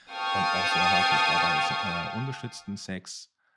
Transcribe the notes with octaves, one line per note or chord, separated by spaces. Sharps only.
F5 G5 A5 C#6 D#6 F6